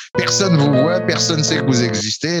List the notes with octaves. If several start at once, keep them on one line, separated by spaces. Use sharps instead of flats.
A#2 B4
C#5
F3 A3
D#5
A#2
F3 A3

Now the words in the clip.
personne vous voit, personne sait que vous existez.